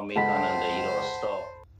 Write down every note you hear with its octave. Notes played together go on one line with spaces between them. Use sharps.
C#2 G#3 A4 C5 F#5 B5 B6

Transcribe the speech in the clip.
می‌تونند در این راستا